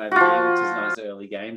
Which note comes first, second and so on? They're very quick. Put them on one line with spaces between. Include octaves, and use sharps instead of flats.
F#4 F4 F3